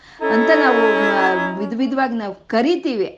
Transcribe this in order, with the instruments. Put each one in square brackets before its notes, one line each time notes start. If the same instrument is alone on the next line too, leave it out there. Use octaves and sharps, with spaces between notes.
[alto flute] C#4 [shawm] E4 [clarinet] A4 [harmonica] D#5 A#5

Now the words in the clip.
ಅಂತ ನಾವು ವಿಧ ವಿಧವಾಗಿ ನಾವು ಕರಿತೀವಿ.